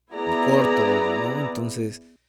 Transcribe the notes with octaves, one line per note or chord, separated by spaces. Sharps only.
B3 E4 G#4 D5 A#5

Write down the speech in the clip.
un corto, ¿no? Entonces,